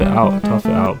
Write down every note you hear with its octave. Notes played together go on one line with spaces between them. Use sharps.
G3
G3
G#3
A3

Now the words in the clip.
it out, tough it out.